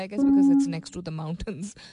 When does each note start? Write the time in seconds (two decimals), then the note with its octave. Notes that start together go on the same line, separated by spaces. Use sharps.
0.18 C#4